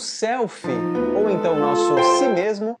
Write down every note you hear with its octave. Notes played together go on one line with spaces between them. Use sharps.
F3 D#4
D2 B3
G#3 A4
F4
C5 G5